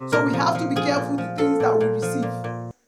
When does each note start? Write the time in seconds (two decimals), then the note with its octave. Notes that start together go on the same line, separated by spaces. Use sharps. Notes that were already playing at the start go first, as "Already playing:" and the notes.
Already playing: C3
0.12 A#2 A#4
0.33 F3
0.55 F3
0.76 F3 G#4
0.96 A#2
1.18 F3
1.38 F3 A4
1.60 A#2
1.80 A#2
2.02 F3
2.22 A#2
2.44 A#2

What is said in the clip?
So we have to be careful the things that we receive.